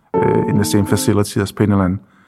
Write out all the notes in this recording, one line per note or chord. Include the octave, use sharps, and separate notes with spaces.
F#3 A4
A#3
D#3
D#3
C4